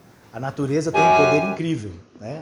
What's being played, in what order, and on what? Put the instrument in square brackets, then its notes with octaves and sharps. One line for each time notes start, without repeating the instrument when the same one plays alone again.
[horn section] F#2 G4 [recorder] G#5